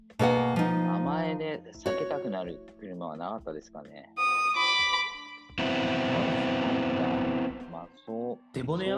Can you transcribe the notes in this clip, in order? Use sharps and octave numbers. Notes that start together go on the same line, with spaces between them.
B2 A#3 G#4 F#5
F3 D#4
F#4 C#5
D#6
B5 D6
B3 C4 E4 F#4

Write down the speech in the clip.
名前で避けたくなる車はなかったですかね。なんでしょうね。ないか。まあ、そう、デボネア？